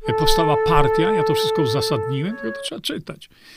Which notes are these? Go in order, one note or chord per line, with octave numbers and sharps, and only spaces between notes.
A4
C#5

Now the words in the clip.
powstała partia, ja to wszystko uzasadniłem, tylko to trzeba czytać.